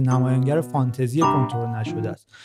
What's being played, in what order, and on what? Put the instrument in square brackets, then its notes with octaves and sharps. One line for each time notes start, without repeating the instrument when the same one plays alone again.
[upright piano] B2 [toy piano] C#6
[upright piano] G2 C3 G3 [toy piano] A#5 B5 D6
[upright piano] F#5
D#3 F3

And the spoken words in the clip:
نمایانگر فانتزی کنترل نشده است